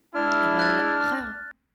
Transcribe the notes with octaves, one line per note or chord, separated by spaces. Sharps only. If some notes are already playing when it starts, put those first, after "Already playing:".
G#3 D4 E4 F6
F#6 A6